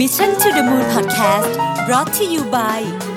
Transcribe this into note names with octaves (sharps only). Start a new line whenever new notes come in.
G4
G#5
F#5
A#2
A#2
G3
F#5
D#5
A#4
A#5
F5
D#6